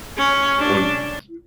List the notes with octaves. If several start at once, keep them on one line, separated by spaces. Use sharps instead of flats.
C#4
D4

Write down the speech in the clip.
Und